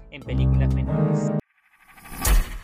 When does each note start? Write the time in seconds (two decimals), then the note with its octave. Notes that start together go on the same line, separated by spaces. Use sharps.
0.24 C2
0.88 D3 D#3 G3 G#3 A#3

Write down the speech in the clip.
en películas menores.